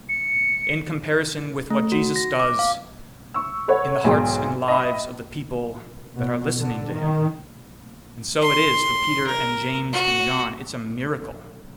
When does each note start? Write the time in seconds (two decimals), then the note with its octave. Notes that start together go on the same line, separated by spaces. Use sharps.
0.09 C#7
1.70 A3
1.92 F#4
2.16 A#6
2.40 D6
2.59 F5
3.34 C#6 E6
3.68 A4 B4 C#5 F#5
4.04 B1 G#2 G#4 G5 C6
4.68 D#5 E5 B5
6.16 B2
6.60 D3
6.95 D#3
8.42 C6
9.27 A#4
9.93 F#4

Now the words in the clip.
in comparison with what Jesus does in the hearts and lives of the people that are listening to him. And so it is for Peter and James and John. It's a miracle.